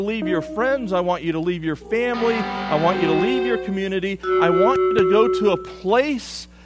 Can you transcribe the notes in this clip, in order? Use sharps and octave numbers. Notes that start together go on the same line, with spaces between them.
D#4
A#3 G4 G#4
G3 B3
F#4 C5
F#4 E6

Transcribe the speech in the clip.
leave your friends, I want you to leave your family, I want you to leave your community, I want you to go to a place